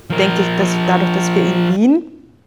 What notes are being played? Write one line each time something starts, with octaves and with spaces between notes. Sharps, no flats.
F3 A#4